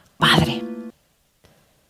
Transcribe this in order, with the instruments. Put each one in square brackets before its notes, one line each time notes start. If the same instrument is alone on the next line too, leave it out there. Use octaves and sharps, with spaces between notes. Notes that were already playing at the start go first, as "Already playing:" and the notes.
[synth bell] A3 A#3 E4 F4 B4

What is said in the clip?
Padre.